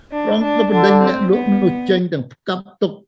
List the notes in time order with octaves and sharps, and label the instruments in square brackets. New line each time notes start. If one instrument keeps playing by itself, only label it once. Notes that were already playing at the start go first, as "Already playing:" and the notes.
[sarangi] D4
D4
[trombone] D3 [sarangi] D4
[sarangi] C4
B3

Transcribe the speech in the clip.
ព្រះអង្គក៏បណ្ដេញអ្នកលក់នោះចេញទាំងផ្កាប់ទុក